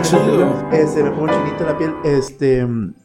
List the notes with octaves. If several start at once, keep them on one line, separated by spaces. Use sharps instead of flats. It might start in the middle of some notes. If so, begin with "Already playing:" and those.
Already playing: D2 D3 B3
D2 D3 G3 B3 G#4 C5
D2 D3 G3 B3
D2 D3 G3 B3
F2 D#3 G#3 B3
F2 D#3 G#3 B3 B4 D5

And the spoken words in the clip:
películas, este, me pongo chinito la piel, este,